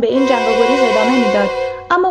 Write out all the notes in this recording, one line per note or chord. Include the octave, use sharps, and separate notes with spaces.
F#4 B4 C5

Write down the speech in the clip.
به این جنگ و گریز ادامه می‌داد. اما